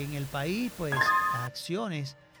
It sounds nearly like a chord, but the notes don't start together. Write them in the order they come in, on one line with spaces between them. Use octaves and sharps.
G#6 C6 A6 D#6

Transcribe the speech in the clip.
en el país pues las acciones